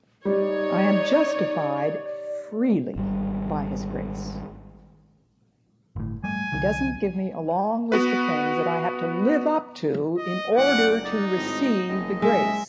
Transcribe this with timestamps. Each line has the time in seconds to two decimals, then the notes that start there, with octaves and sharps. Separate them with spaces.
0.25 G3 D#4 C#5 D5
2.96 G#1 G3
5.96 G1 A2
6.24 G3 A3 G#5
6.52 C2 D3 F#3
7.92 B3 F#4 B4
10.17 D#5
10.56 F#1 A#2 F#5 D6
11.04 D#4 D5
11.36 G#1 A2 D#5
11.89 F#1 F#2 D#5
12.22 G#3 E5